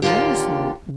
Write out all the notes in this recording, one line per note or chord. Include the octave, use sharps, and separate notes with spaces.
D#2 A#2 D3 F4 G4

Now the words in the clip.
Джеймисону, вот